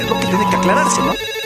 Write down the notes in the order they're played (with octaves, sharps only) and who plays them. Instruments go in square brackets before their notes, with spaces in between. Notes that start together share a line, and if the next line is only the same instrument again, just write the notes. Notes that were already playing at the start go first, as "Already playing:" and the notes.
Already playing: [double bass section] A#2 F#3 A#3 C#4
[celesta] G#5 A#5
A5 B5
A#5 C6
B5 C#6
C6 D6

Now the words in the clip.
Es lo que tiene que aclararse, ¿no?